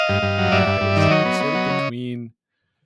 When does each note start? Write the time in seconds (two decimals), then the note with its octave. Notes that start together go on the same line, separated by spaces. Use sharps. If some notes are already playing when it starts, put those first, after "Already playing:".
Already playing: D#5 F5
0.09 G2
0.23 G2
0.38 F#3
0.52 G2 D5 E5
0.67 G2
0.81 G2
0.97 D#3
1.02 E5
1.11 F#3 C#5 D#5
1.25 B3
1.40 B3
1.55 F#3
1.70 C#3